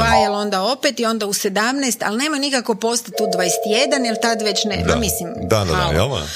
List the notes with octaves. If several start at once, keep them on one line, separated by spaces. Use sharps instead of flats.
D#5 F#5 G5 A5 B5
A4 A#4 C#5 E5 F5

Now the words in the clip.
2, jel onda opet i onda u 17, ali nema nikako postati u 21, jer tad već nema. Da. Mislim, Da, da, jel?